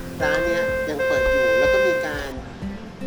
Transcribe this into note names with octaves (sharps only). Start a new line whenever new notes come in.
C5
C5